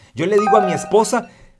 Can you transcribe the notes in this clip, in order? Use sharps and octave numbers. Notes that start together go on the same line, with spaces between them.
D#6
G5
F#5
D#5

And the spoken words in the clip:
Yo le digo a mi esposa,